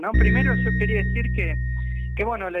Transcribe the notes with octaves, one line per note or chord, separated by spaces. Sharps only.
B1 A#6